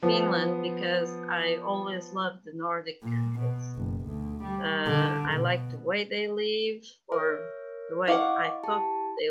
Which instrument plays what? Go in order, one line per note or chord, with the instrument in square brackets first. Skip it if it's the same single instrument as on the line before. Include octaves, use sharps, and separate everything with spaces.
[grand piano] F3 B3
[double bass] A#2
B2
F#1
D2
G3
D3
B2
[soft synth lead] A#4 [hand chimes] C#5 E5
[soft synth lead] E4 [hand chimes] D#5 C#6 D6 [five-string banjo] F5 F#5
[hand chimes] G4 A5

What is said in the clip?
Finland because I always loved the Nordic countries. Uh, I like the way they live, or the way I thought they